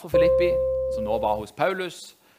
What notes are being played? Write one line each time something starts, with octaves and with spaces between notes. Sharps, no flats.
C2 C5